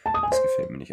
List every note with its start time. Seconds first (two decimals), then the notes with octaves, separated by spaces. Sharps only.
0.06 A5
0.14 D#6
0.23 G#5
0.32 C5